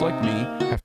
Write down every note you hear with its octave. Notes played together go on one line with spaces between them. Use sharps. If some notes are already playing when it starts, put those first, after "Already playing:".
Already playing: C3 D#4
A#3
F#4